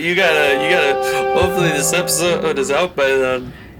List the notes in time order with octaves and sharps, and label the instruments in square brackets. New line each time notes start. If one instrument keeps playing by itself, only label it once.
[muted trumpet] A3 [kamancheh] G4 [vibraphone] C5
[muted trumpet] G5
[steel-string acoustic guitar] E3 D5 F5 [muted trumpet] C#5
[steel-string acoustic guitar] G3 [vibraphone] A4